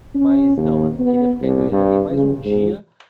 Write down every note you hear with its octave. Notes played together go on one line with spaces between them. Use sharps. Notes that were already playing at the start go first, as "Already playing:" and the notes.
C#4
D#2
B3
C2
G2
C#3
G#2